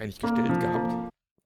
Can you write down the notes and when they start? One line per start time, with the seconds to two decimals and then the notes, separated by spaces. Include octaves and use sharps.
0.23 A#3
0.49 F3
0.75 A#3